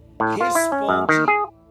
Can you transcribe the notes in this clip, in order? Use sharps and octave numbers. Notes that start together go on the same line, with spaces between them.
A2
F4
E4
C#4
F#2
D#3
G#4